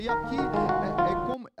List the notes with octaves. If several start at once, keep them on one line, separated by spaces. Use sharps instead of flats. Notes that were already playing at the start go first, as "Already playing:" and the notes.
D#3 A#4
A#3
D#3 F#4
G#3 F4
G#3 F#4
D#3
F#3 F4